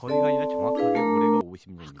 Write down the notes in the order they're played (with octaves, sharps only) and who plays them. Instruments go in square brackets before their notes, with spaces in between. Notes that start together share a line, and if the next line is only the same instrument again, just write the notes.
[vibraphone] C4 A4 D5 A5
D4 E4 G#4 B4 F5
A3 D4 A#4 A#5 D6